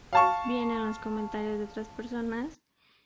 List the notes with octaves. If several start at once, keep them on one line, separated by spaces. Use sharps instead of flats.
F5 A5 C#6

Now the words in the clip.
vienen los comentarios de otras personas,